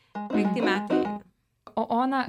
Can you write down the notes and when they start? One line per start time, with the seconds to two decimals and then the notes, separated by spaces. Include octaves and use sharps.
0.15 G#3
0.30 C4 D#4 F#4
0.45 G#3
0.60 C4 D#4 F#4
0.75 G#3
0.90 C4 D#4 F#4
1.05 G#3